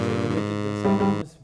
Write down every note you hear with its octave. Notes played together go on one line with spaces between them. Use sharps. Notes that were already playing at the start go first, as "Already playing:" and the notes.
Already playing: G2 A#2
G2
G#2
G3
G3